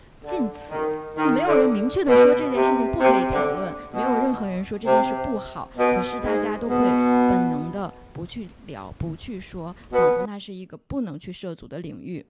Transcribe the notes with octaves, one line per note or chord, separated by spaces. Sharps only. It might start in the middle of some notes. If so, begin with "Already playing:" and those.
D3
D#3
D#3
D3
B2
C3
C3
D3
B2
C3
B2
G#2 G#3
B2 B3
B2 B3